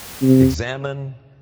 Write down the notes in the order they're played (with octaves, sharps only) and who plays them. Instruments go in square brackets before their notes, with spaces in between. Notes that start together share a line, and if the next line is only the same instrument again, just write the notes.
[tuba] C3